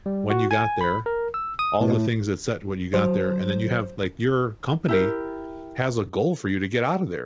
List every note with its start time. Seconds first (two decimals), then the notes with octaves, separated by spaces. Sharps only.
0.06 G3
0.30 F#4
0.51 G#5
0.81 B5
1.06 A#4
1.34 E6
1.59 D#6
1.81 A2
2.94 F#3 C5
4.88 E4 G4 A#4